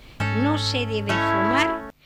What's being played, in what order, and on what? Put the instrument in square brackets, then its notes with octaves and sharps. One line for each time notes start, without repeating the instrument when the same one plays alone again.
[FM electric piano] G#2 [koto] C#4 A4
[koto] A3 C#4 [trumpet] E4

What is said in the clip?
No se debe fumar